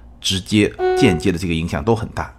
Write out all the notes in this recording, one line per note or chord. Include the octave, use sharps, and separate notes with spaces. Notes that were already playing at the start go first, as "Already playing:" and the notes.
F#4